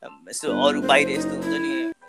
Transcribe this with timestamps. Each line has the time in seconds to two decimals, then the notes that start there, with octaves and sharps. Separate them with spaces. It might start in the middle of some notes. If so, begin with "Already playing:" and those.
0.47 G1 B4
0.82 F#1 C5
1.14 D#4
1.42 E4